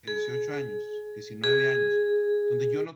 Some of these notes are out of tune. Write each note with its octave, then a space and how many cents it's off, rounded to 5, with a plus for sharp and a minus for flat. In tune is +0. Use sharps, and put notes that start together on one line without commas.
G#4 +25
G#4 -5